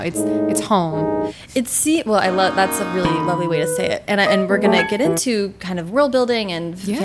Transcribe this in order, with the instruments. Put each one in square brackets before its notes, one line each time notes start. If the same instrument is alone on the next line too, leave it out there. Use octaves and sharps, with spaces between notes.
[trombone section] A2 G#3 D#4
A1 G2 D#4 G#4
[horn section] F#2 A#3 D#4
[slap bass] D#3 [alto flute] B5
[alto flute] B4
[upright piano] D#5
G#3 B3
A3 G4 G#4
A5 G#6 C#7 F#7
E3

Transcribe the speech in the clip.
It's it's home. It's see, well, I love that's a really lovely way to say it, and I, and we're gonna get into kind of world building and Yeah.